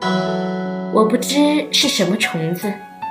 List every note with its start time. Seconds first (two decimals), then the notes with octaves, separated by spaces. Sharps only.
0.02 E3 F#3 B4 B5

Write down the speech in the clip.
我不知是什么虫子，